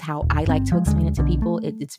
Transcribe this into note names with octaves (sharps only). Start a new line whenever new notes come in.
D#1
G1 C4
F3 G#3
D#2 D3 G#3
B1 B2 D3
A3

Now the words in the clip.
how I like to explain it to people. It, it's